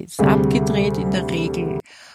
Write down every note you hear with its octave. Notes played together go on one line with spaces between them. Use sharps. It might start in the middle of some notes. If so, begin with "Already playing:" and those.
D2 C3 G3 G#4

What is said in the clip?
ist abgedreht in der Regel